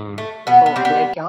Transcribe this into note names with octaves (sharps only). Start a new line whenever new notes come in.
A3
B2 B3
B3
G3 C4
B3